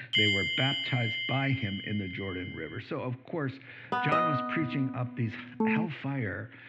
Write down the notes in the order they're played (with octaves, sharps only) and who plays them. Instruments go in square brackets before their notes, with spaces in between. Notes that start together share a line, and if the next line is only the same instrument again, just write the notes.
[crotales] C7 F#7 G7
[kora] B3
D#5
[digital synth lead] A3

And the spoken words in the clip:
they were baptized by him in the Jordan River. So, of course, John was preaching up these hellfire